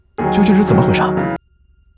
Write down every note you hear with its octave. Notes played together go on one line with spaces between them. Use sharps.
D#2 D#3 F#3 G#4
D#2 D#3 F#3
C#3 E3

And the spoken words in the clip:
究竟是怎么回事？